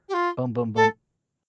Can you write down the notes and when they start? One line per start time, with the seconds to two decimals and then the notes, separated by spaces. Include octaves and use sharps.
0.09 G4
0.14 F4
0.76 A4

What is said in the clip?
Boom, boom, boom.